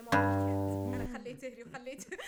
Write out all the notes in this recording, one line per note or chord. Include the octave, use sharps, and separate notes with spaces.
G2